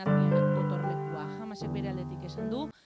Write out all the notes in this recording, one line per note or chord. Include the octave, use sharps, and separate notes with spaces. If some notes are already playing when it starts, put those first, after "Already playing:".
G2 D3 D5
C5
B4
G4
E2 D3
A3